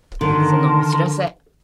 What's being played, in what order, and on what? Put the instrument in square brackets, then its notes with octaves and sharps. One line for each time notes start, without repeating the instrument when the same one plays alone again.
[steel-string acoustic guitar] D3 [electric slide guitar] D#3 [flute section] A#4 A5 C6